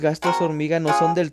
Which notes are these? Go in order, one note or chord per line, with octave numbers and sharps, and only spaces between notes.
G#3 C4 F#4 A#4
G#3 C#4 F4 G#4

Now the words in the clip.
gastos hormiga no son del